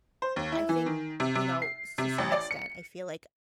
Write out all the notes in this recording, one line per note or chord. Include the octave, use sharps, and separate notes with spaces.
C5
D#2
E4
E3
D#3
C3
C3
C7
C3
A1
D5
C#7